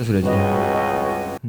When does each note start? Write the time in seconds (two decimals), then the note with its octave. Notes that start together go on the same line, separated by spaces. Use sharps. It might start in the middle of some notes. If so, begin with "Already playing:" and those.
0.24 C#2 G2 C4 F#4 B4 D#5
0.75 D#5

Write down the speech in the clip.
sudah disiapin dari kecil.